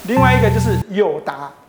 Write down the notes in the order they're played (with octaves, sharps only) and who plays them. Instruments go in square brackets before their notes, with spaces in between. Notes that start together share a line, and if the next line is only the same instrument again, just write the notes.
[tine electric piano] E2 B2 F#3 A5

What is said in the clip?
另外一个就是友达，